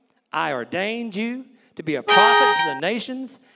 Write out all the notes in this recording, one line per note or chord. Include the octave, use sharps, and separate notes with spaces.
G#4 G5 A#5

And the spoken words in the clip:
I ordained you to be a prophet to the nations.